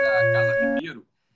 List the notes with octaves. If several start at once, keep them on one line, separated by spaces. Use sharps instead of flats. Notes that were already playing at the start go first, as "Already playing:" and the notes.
Already playing: C#5
A#2
A#3 C#4